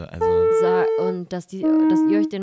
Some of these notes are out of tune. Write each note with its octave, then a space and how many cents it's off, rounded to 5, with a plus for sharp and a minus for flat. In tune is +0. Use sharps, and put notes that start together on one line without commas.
A4 +20
D#4 +15